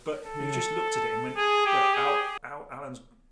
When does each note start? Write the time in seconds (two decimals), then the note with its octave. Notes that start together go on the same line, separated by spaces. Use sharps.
0.24 A4
1.37 G#4
1.66 G4
1.94 G#4